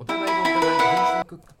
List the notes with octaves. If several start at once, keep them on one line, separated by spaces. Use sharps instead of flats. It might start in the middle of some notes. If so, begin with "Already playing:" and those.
E4
E4 B5
E4 B5
B4 B5
E4 F#5
E4